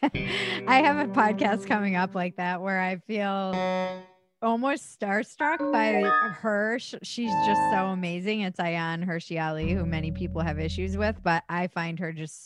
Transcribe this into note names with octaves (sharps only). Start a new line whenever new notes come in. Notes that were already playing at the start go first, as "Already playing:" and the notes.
B2 G3
F#3
A#5 F#6 G6
D4 C#5
A#5
A#4 D#5 F#5
D#6 G#6 A6
D#2 G#2 G3 C4 C5 A5
E1 F#3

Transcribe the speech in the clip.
I have a podcast coming up like that where i feel almost starstruck by her. She's just so amazing. It's Ayaan Hirsi Ali, who many people have issues with, but I find her just